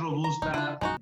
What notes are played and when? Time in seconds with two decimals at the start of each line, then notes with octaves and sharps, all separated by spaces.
0.24 A#5
0.42 F1 B1 D#4
0.54 C#3 D4 E4 F4
0.81 A#1 F#2 A#2 G#3 D#4 F#4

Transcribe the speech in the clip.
robusta